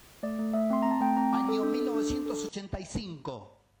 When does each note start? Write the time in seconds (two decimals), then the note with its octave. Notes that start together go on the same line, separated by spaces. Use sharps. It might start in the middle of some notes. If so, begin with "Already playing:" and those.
0.23 A3 D5
0.39 A3
0.53 A3 E5
0.70 C4 C6
0.82 C4 A#5
0.91 A5
1.01 A3 G5
1.17 C4 A#5
1.33 C4 D6
1.49 A4
1.63 D4
1.80 A4
1.94 D4
2.11 D4
2.26 A4